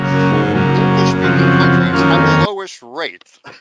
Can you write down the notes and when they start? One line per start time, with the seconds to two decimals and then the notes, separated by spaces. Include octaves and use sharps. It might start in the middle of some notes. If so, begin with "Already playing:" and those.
Already playing: C#3 F#3 A#3
0.09 F#2
0.32 G#2
0.55 F#2 C#3 F#3 A#3
1.24 C#3 F3 C4 F#4
1.93 F#2 D#3 A#3 C#4 F4
2.15 F2